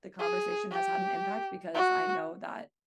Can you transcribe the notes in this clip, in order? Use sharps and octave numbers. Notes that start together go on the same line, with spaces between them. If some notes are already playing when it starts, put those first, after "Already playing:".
G#4
G4
F#4